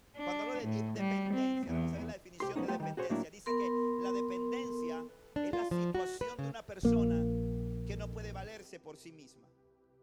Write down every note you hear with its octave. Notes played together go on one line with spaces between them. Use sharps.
D4
A2
G3
C4
E2
C2 G4 C6
F3 F#3 B3 C#4 D#4
F#3 A3 B3 F4 G4
D#3 G3
F#4 G#4 C5 C#5
A2 F#3 A#3 D4 E4
B3 A#4 C6
D4
F4
F3
F#4
B4
C#3
A#1 A#3